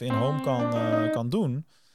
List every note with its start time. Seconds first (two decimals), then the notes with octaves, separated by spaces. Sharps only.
0.10 C4
0.59 D4
0.76 D#4
0.92 D#4